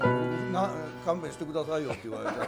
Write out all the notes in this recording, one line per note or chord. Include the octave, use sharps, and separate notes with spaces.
B2 B4 B5 F6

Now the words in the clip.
な勘弁してくださいよって言われて。